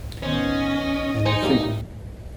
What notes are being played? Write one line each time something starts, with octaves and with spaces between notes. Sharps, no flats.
D#3 B3 C#4 C5 D#5
D#4 C5 G#5 C#7
G3 A#3 E4 G4